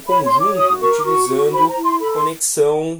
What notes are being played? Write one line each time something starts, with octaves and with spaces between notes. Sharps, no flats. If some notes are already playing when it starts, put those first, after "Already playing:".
C#5 B5
C6
C#5
D6
F#4 D#6
A#4 C#6
D6
F#4 C#6
F#4
C5 B5
A#5
E4
C6
A4 B5
B5
C6